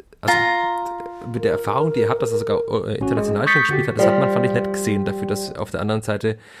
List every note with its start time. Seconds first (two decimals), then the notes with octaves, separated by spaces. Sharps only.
0.28 F4 A#5
1.40 A#4
3.00 A1 C#4 F#4
3.17 G#3
3.46 C#6 D#6 G6 A6 B6 C#7
3.69 D3 F#4 G4
3.99 F3 G3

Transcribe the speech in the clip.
also mit der Erfahrung, die er hat, dass er sogar äh, international schon gespielt hat, das hat man, fand ich, nicht gesehen dafür, dass auf der anderen Seite